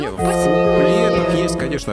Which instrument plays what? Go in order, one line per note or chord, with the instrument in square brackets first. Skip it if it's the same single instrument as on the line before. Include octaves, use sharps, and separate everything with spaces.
[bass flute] F3 [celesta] A4 F#5 [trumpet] D#5
[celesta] G4 A4
[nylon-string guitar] E3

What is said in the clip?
Не, в посерьезнее. куплетах есть, конечно,